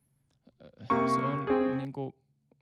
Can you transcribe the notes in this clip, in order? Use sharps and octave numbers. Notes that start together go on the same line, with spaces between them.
C3 A#3 C#6
C4 G#4